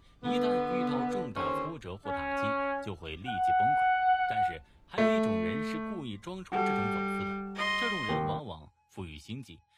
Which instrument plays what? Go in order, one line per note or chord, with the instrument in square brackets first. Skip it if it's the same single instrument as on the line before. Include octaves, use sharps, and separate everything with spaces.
[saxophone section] D3 B3
D#2 D3 C#4 C5
[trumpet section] C#4
F#5
[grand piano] A3
[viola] G3 [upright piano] F#4 A4
[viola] D#5 C6
[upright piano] D#2